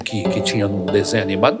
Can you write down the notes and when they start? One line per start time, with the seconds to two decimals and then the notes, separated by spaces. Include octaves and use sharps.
0.09 C5 E5 G5
0.25 F#2 G4
0.40 C5 E5 G5
0.57 D4
0.73 A4 E5 A5
0.88 D3 D4
1.04 A4 E5 A5
1.20 D4
1.35 A4 E5 A5